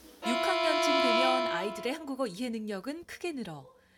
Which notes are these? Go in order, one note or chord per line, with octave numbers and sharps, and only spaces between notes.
E4 F4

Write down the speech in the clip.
6학년쯤 되면 아이들의 한국어 이해 능력은 크게 늘어